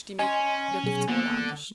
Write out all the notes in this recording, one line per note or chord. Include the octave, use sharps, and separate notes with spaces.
C#4 D#5 G#5 C6
B2 F#3 G#4
D3 A#3 B3